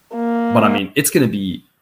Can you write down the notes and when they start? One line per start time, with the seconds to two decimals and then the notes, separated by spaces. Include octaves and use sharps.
0.16 A#3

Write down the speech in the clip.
But I mean, it's going to be